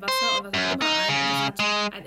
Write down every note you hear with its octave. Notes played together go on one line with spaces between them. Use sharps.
C5
F#2
D#4
C#3
G#3